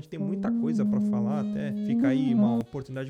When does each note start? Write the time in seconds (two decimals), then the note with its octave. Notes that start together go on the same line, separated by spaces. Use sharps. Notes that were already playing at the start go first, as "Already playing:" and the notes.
0.19 G3
0.47 A#3
0.75 G#3
1.90 A#3
2.02 C#4
2.09 C4
2.28 A#3
2.37 G#3
2.46 A#3